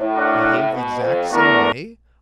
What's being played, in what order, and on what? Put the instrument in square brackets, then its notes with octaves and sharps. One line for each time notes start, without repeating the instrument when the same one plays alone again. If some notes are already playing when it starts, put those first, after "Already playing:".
Already playing: [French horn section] A2
[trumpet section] D4 F#4 A#4 C#5 F#5
[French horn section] B2
F2
[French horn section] E2 [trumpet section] A3 D4 F#4 A#4